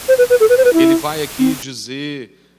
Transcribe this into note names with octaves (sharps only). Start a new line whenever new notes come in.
C5
B4
B4
A4
B4
C5
B4
E4
C4